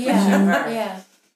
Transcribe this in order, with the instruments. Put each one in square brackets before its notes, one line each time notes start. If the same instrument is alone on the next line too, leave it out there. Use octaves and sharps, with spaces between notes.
[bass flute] G3